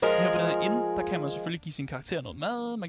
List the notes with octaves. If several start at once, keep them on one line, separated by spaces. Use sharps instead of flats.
F3 G#3 G#4 A#4